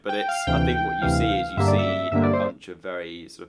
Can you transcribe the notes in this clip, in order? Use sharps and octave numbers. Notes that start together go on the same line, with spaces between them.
G5
F5
D2 C3 E3 G5
D2 C3 E3 F5
G2 D3 G3 A#3 E5
D5
E5
G2 D3 G3 A#3 E5
D5
C5